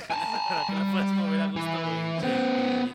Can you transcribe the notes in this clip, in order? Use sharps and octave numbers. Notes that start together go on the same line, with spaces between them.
G#5 A5
G3
E3 E4
B3 C5